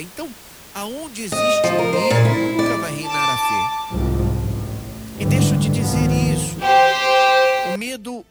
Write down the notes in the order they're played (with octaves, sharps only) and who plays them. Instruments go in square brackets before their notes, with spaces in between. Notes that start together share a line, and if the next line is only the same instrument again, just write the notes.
[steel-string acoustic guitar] D#5
F3
A#4
C5
A#2
E4
D5
[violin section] A5 D6
[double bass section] C2 G#2 F3
A1 A2
F#1 D2 G#2 D3 E3 G3
F1 C2 G#2 D#3 F3 B3
[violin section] G4 C5